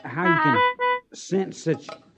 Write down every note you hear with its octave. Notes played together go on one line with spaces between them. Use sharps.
E4
E4
D#4
B4
B4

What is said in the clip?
How you can sense such